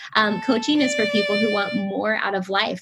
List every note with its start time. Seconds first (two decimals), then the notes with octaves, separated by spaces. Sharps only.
0.23 A4
0.78 D5